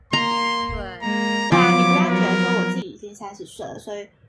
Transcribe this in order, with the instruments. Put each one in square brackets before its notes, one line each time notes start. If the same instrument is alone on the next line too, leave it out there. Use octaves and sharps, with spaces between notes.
[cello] A#3 [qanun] A#5 [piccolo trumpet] C6
[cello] G#3 A#3 [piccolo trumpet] A#5
[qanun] F3 [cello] F#3 B3 [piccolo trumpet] D6
[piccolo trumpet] A#4